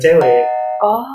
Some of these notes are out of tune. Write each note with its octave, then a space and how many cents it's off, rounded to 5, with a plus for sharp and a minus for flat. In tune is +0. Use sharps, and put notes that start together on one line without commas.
D#5 +0 F#5 +0 A#5 -35